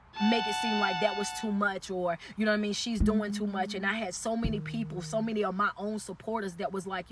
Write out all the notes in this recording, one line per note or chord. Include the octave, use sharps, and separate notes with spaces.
F#5 A5
G#3
D#3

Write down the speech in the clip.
make it seem like that was too much or you know what I mean she's doing too much. And I had so many people so many of my own supporters that was like